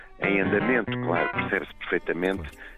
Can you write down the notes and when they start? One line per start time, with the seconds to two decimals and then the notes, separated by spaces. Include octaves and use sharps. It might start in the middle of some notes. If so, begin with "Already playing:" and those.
0.24 F3
0.42 F2 G#2 D#3
0.60 D#3 F#3 G#3 C4
0.88 B2
1.16 E4 F4 B4
1.33 F#2 B2 G3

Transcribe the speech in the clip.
em andamento, claro, percebe-se perfeitamente